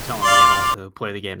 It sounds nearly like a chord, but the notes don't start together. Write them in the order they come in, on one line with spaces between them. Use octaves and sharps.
C6 D5 F5